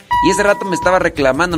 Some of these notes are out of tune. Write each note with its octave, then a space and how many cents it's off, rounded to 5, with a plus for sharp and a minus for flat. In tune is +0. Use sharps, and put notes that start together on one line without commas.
B5 -30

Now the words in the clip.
Y ese rato me estaba reclamando,